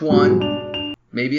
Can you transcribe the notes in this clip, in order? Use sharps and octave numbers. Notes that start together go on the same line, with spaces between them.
G#2 B2 G3 G#3
D4 F7
F7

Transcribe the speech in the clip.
one, maybe